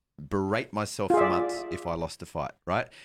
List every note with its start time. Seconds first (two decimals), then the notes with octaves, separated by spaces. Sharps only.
1.10 F4
1.14 G#4
1.17 E5
1.21 D5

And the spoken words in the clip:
berate myself for months if I lost a fight, right?